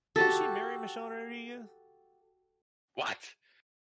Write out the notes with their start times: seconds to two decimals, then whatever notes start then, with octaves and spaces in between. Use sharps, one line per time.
0.16 F#4 G4 A4